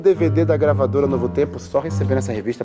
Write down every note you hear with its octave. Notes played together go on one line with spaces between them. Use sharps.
G#2
G2
F2
G2